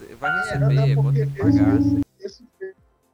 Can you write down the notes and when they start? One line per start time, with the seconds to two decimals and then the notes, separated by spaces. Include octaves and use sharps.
0.24 F#5 F6 F#6
0.51 C2 C#3
1.42 F2 A2 C#4 D4